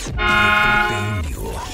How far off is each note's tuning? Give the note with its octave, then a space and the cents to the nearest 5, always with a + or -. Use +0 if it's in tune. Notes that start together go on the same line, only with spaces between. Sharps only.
G#3 +15 F4 +30 F#5 -40